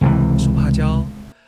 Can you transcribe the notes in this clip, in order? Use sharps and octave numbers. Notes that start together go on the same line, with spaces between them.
C#2 C3 E3